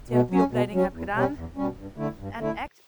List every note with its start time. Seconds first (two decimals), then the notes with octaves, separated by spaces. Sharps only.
0.10 B2
0.30 F#3 C#4
0.52 B2
0.72 F#3 C#4
0.93 E2
1.14 B2 G3 C#4
1.35 E2
1.56 B2 G3 C#4
1.77 G2
1.97 D3 A3 E4
2.18 G2
2.39 D3 A3 E4